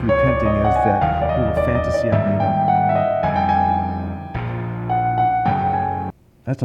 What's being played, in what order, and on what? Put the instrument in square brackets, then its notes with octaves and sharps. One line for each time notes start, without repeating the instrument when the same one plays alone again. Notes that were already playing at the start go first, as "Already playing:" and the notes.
Already playing: [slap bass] C#2 C3 F3
[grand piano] C#5
D5
D#5
F#5
G#5
G5
[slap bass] F1 D#2 D#3 F#3 [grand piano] F5
[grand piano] D5
D#5
D5
D#5
D5
[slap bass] G#2 D#3 G3 A#3 [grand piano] E5
[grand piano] G5
F#5
E5
D#5
[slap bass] F2 D3 G3 [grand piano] G#5
[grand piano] G5
G#5
[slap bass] A#1 A#2 F3
[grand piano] F#5
F#5
[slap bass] F#2 C#3 F#3 A3 [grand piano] G5
[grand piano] G#5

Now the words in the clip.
repenting as that little fantasy I made up. That's